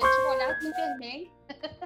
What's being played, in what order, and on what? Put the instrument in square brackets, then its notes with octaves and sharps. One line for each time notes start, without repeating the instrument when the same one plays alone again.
[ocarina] C5 [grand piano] C6 C#6 G6
[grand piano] G#6
[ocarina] D#4
F#5